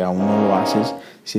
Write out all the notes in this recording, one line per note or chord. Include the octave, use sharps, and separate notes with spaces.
E2 C3 A#3 C#4 D#4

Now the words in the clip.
aún no lo haces, si